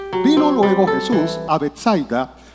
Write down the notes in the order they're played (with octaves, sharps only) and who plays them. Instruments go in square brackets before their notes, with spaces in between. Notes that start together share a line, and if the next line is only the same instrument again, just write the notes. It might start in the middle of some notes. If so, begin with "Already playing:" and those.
Already playing: [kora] G4
F#3
C4
G3
A4
E3